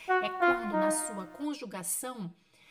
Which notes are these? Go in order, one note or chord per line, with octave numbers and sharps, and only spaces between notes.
F#4
F4
D#4